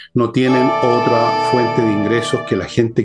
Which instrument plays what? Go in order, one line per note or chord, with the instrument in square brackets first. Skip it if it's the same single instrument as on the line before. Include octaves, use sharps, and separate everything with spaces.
[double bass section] B2 D#3 A#3 [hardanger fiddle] A4 [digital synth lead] D5 [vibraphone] E5 G#5 D6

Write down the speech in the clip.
No tienen otra fuente de ingresos que la gente